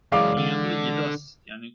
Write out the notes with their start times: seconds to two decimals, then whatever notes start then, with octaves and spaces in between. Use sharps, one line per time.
0.12 F#2 C#3 E3 G#3 D5 F5 D6
0.37 D3